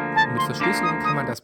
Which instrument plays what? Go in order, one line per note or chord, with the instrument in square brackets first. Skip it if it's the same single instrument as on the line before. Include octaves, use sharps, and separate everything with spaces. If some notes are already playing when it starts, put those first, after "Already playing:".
Already playing: [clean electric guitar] D2 D3 F3 A#3
[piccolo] A5
C6
[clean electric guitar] D2 D3 F3 A#3 [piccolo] D6
[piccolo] D#6
D#6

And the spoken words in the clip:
Und mit Verschlüsselung kann man das